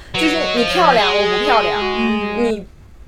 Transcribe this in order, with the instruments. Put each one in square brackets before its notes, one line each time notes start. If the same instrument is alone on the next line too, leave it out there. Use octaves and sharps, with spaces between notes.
[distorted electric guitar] F#3 [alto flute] B4
[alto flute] D#5
[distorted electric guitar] F3
[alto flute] C#5
[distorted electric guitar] G#3 [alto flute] G#4
[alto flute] F#4
G#4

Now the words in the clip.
就是你漂亮我不漂亮，嗯，你